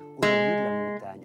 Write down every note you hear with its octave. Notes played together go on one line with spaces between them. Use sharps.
G#3